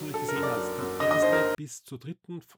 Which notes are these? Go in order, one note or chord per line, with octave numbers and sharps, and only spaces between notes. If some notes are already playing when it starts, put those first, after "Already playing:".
Already playing: F#3
D3 A4
A#4
F#2
D5
F#3
F#2
D3 D#5
D#5
D#2 C5
A#4